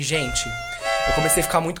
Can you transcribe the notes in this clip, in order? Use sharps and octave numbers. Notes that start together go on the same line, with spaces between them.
F5
C#5 E5 G5